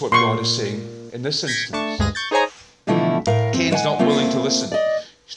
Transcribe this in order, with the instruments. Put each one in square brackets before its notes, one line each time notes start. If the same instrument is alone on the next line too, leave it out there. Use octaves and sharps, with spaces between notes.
[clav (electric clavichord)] A#2 [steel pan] C6 C#6
[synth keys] G6 G#6 A#6 B6 C#7 D7
A3 D4 A5 C#6
D2 G2 G#3 G#4 A#6 D#7
C#6 G6 A6
D#4 G#4 C5 C#5 G#5 A#5
[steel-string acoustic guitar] B2 D3 E3 F3 A3 E4
A2 A#4 F5
F#2 C4
G#3 B4 C#5 F#5 G#5
A3 A#3 C4 F4
D5 D#5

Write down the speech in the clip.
what God is saying in this instance. Cain's not willing to listen, he's